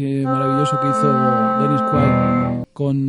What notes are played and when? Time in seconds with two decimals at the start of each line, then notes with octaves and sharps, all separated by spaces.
0.24 C4
0.90 A3
1.94 E2 B2 G3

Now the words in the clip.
eh, maravilloso que hizo Dennis Quaid con...